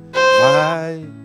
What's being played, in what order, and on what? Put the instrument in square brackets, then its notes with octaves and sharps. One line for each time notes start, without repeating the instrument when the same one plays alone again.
[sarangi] C5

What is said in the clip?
Vai